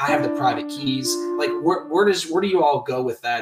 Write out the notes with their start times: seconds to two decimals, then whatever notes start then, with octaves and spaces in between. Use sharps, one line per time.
0.08 D4 E4
1.02 F4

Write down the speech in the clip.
I have the private keys. Like where where does where do you all go with that?